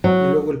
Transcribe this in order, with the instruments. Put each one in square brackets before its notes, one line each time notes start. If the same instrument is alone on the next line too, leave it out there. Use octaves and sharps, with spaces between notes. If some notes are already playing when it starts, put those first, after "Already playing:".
[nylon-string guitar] F#3